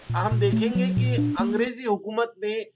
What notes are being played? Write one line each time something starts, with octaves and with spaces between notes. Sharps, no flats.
A#2
A#2
A3
F#3
A#2
D4
A#3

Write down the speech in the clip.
हम देखेंगे कि अंग्रेज़ी हुकूमत ने